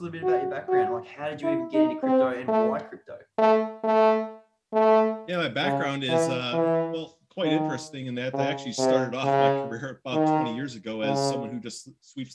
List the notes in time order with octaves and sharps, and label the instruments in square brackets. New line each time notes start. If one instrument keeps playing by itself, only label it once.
[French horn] F#4
F#4
E4
D#4
C4
A3
A3
A3
A3
C#3
E3
E3
D#3
C#3
C3
C#3
D#3
C#3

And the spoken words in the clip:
a little bit about your background. Like, how did you even get into crypto and why crypto? Yeah, my background is uh, well, quite interesting in that I actually started off my career about 20 years ago as someone who just sweeps